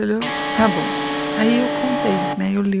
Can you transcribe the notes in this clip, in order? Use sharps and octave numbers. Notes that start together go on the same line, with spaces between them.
D3 C#4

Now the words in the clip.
olhou: Tá bom. Aí eu contei, né? Eu li